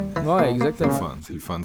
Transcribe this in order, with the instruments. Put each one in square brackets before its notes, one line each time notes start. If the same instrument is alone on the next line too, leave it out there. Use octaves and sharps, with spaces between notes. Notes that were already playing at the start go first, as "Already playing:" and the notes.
Already playing: [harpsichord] G3
E3
[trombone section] B2 [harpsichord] A#3
[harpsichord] A#3
[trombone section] C#3 [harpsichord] A#3